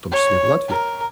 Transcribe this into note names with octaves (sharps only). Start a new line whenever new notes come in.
C#5
A#4